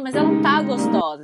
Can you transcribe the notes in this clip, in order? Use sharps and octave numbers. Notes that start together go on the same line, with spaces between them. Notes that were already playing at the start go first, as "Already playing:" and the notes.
C#3 G#3 D#4 G4
G3 A#3 D#4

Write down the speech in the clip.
mas ela tá gostosa.